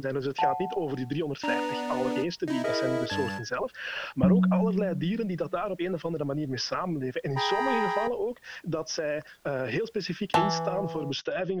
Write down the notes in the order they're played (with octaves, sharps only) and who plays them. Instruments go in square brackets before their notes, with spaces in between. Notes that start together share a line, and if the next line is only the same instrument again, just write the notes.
[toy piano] F#5 A5
[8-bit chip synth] B3 D4 [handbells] A#5
[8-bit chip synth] D#4 E4
[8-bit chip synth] E4 [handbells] G#4 A#4 D#5
[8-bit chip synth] G2 A5 [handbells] G#6
[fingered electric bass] F#3 D4
[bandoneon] G#4 G5 A#5 B5
[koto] E3 [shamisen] B4 A5